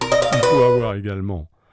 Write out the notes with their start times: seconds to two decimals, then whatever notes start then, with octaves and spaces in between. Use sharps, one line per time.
0.01 A#4
0.12 D#5
0.22 F5
0.32 D#5
0.43 B4